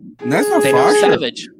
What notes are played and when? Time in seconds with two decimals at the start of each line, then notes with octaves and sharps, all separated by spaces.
0.24 G#4